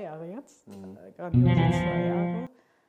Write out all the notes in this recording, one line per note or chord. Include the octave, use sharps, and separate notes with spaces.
B2
F3
E3
F3